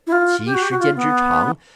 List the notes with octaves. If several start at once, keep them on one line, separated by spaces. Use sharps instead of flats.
E4
F4
G4
F#4
G4
F#4
F4
B3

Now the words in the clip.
其时间之长，